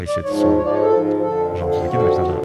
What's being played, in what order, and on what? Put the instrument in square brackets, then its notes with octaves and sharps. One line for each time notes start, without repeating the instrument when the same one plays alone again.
[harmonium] D5
G#2 F3 C#5
C#5
G#2 C#5
F3 D5
C#5
A4
G#2 F3
F2 D3 F3 A4
F2 D3 F3
F2 D3 F3 F#4
D3 F3